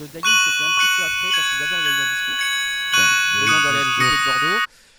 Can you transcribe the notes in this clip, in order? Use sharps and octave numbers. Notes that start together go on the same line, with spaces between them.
C#6 F#6 D#7 F#7
C#6 F#6 C#7 F#7
G#6 C#7 F#7
G#6 F#7
G#6 C#7 F#7
C#6 F#6 D#7 F#7
D#6 F#6 C#7
D#6 A#6 C#7